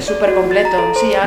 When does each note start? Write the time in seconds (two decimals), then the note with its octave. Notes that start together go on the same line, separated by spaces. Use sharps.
0.08 D5
0.27 F#4
0.51 A6
0.65 A#5
0.78 A4
0.96 C5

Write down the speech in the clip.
Súper completo. Sí, ahora...